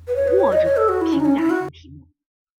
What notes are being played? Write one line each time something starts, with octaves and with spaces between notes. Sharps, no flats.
B4
C#5
B4
C#5
D#5
C#5
A4
F#4
E4
C#4
D#4
C#4
E4
F#4